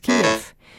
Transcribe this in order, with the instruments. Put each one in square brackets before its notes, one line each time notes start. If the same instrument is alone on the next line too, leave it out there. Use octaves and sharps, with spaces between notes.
[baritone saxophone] F#2
A2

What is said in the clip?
Kiev.